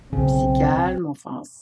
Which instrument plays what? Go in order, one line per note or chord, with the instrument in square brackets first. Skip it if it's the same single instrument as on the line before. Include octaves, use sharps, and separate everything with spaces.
[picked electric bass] B1 C#3 [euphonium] C4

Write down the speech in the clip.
c'est calme, enfin,